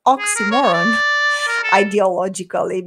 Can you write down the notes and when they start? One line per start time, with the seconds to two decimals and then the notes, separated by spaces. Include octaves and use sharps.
0.19 G#4
0.36 A#4
0.51 C#5
0.62 C#5
0.73 D5
1.48 A#4
1.64 A4